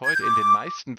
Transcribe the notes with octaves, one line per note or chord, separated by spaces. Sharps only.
G#6
G6
D6